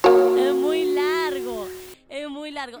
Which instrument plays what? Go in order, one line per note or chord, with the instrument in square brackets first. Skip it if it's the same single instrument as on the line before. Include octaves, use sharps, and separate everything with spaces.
[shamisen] A#3 C#5 [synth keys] F#4